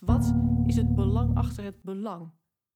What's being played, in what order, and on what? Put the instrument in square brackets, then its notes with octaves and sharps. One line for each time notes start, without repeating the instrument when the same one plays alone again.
[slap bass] D1 A#3 B3